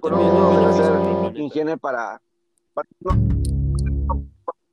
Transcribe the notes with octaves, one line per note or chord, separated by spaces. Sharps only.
F#2 F3 G3
C#2 A2 F#3
G#1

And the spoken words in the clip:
con uno mismo, debe ser para higiene para, para,